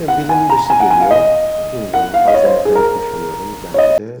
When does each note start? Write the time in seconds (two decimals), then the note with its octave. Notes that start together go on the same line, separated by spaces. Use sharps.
0.08 F#5
0.29 G#5
0.50 A#5
0.70 G#5
0.80 F#5
0.90 G#5
1.00 F5
1.11 D#5
1.94 F#5
2.14 F5
2.28 D#5
2.34 C#5
2.45 C5
2.65 G#4
2.75 A#4
3.74 C#5
3.78 D#5